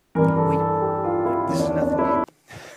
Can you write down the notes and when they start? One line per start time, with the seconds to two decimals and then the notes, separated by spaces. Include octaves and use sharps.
0.15 G2 E3 A#4
0.37 A4
0.60 A4
0.81 G4
1.04 F4
1.26 E4
1.48 E2 E3 C#4
1.59 D4
1.65 C#4
1.82 D4
1.94 D4
1.99 E4